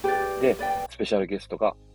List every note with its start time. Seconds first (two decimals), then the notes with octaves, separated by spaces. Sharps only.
0.04 G4 B4 D5
0.59 B4 D5 G5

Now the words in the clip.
で、スペシャルゲストが